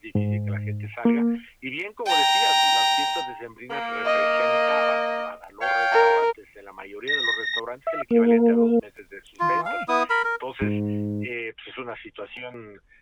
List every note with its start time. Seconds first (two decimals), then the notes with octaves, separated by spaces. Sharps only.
0.15 G#2
1.05 A#3
2.07 G5 A#5
3.70 A#3
4.06 D#5
5.60 C#5 F5 G5
5.92 A#4
7.08 A#6
7.87 E5
8.11 A#3
9.40 F4
9.66 F5
9.88 B3 E4 D#6
10.10 A#4 B5
10.24 A#4
10.62 G#2